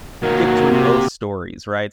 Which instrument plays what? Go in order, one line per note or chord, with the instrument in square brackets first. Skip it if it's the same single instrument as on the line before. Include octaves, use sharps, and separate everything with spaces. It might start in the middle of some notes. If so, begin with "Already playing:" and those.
[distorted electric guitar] D#3 F#3 [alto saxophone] A#3 [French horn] F#4
[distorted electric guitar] C3